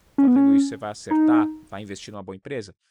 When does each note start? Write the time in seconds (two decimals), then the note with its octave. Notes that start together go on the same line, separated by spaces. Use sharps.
0.18 C#4
0.27 B3
0.36 C#4
1.11 D#4